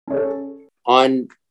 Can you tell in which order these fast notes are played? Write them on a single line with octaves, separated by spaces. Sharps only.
C#4 C#5 G#4 A4